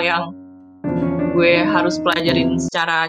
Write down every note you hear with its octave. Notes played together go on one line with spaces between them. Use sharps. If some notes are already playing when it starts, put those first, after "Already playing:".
Already playing: F#2
E2 C#3 F3 D4
C#4
D4
D4
D#4
E2 C3 F3